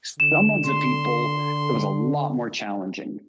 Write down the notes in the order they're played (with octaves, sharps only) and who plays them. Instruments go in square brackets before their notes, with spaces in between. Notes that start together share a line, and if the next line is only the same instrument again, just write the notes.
[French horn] D3 [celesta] E7
[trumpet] C6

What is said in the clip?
Some of the people, it was a lot more challenging.